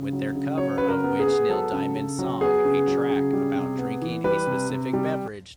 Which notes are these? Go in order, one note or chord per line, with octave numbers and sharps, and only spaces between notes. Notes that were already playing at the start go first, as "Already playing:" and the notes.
Already playing: C#3
F#3
C#3
F#3 C#5
C#3 B4
A#4
B3
G#4
B3
F#3 A4
C#3
C#3
F#3
B3 G#4
C#3
F#3
C#3
G3
C3
B3
E3
G3 B4
C3
C3
G3